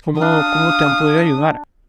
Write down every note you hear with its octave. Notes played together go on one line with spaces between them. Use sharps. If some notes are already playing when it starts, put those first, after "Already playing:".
D4 F5 D#6